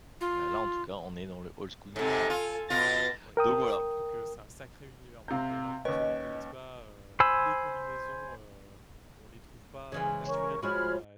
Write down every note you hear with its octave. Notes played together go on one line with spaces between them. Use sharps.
F4
G#2 C3 A4 G#5
F4
B2 F4 A6 A#6
A#4 G5 D#6
C3 F5 A#5 G6
D#2 C#4 B4 D#5
C5 G#5 B5 E6
C#3 E3 G#3
A#4 C#5 C#6
F3 G#3 F#4 C#5 B5 F6